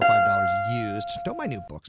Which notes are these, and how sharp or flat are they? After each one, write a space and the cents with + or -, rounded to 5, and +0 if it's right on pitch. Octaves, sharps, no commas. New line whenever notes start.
F5 -15